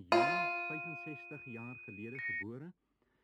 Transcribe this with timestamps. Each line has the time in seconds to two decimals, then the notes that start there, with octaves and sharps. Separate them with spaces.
0.12 F4 D#7
2.15 A#6 C#7